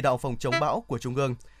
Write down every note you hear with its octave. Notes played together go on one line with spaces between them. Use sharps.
E4